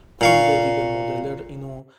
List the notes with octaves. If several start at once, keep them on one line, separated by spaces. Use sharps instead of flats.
A#2 F5 C#6